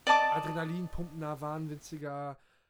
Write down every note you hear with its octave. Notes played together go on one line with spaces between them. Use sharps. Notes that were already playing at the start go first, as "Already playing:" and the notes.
D5 D#5 A5 D6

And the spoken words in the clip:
adrenalinpumpender, wahnwitziger